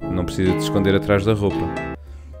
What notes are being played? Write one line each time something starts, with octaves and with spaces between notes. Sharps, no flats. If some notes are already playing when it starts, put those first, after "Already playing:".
Already playing: C#3 E3 A3 E5
D#3 G#3
C3 E3 A3 E5
E5